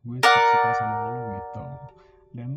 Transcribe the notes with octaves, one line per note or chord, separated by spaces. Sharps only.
A#4 D5 F#5